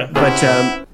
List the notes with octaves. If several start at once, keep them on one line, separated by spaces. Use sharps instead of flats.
C3 B3 C#4 E4 G#4 B4 C5 F#5